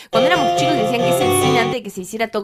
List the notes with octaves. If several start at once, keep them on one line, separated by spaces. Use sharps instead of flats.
C3 F3
F2 F4
C3 F3
F2
C3 F3
G2 F#4
D3 G3 B3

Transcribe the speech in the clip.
cuando éramos chicos y decían que es el cine antes de que se hiciera todo